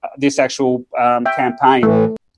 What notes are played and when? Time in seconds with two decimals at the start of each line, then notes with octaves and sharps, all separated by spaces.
1.26 E5 G5
1.83 A2 E3 A3